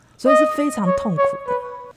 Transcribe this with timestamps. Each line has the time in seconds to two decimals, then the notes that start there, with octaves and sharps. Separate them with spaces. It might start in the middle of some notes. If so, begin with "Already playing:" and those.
0.26 D#5
0.87 C#5
1.17 C#5
1.47 B4